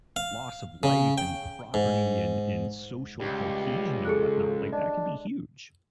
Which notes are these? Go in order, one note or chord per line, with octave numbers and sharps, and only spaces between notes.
F5
C#3
G5
G#2
C#2 G3
G#4 A4 F#6
D4 D#5